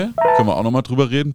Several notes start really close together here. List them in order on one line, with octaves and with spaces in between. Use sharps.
E5 A#5 B4 A5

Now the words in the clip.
Ja. Können wir auch nochmal drüber reden.